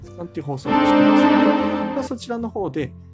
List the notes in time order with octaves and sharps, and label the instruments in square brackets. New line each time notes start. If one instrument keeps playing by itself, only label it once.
[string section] G#3 C4 D4 D#4 A4 C5